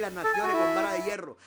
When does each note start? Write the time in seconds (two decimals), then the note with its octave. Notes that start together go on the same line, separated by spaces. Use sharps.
0.24 A4
0.34 G#5
0.43 F#4
0.53 E4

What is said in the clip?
las naciones con vara de hierro.